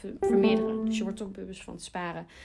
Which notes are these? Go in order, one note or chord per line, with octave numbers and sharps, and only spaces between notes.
G4
A#3
G4
A3